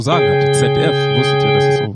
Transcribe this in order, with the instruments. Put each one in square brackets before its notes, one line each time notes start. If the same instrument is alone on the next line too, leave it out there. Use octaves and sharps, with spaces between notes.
[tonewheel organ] C#3 G#4 G5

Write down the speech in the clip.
sagen hat. ZDF. Wusstet ihr, dass es auch